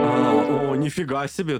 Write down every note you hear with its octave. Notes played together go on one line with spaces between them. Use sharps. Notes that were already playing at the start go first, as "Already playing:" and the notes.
Already playing: D3 B3 D4 A4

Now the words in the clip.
А, о, нифига себе.